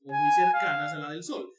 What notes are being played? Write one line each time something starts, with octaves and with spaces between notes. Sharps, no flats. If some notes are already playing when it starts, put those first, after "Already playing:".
G#5
F5